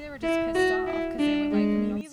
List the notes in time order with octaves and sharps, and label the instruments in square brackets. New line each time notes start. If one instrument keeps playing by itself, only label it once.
[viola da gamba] E4
F#4
E4
D4
G#3